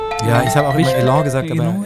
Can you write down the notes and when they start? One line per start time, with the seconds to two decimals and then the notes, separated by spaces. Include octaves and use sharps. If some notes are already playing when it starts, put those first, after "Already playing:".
Already playing: A4
0.11 F5 A5
0.35 E5 G5
0.47 E5 G5
0.59 F5
0.71 F5
0.83 C5 F5
0.94 D5
1.07 E5
1.18 E5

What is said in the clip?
Ja, ich habe auch Richtig? immer Elan gesagt, aber Elan?